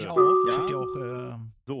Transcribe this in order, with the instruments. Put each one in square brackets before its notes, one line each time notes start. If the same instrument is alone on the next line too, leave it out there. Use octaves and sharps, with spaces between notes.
[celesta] F#4 D6 D#6